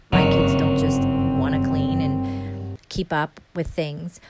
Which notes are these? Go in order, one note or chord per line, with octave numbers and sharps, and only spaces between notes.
F#1 G2 D#3 F#3 C4